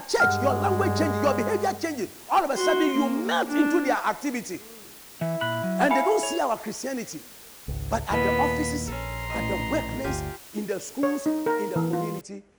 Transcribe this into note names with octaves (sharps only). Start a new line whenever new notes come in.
G2 G3 G#3 F#5 F6
F#4 C6
A#3
D4
E3 E4
A#2 B5 F#6
F#3
F5 G#5 B5 C#7
C#5
G#1 C#2
D#2 A#2 A#3 B3 E4 D#5 B6
A#1 C#4 A4 A#5 C6
A1 D#5
G1 D2 F4 G4 G#5
C#5
D#4
A#4
E3
F4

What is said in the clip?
church, your language changes, your behavior changes. All of a sudden, you melt into their activity. And they don't see our Christianity. But at the offices, at the workplace, in the schools, in the community,